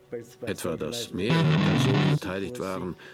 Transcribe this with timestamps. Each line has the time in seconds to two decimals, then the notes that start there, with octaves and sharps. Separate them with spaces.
1.30 E3
1.44 D#2
1.57 G2 D#3
1.75 A#2 C#3
1.94 D3 F#3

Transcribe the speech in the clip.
Etwa, dass mehrere Personen beteiligt waren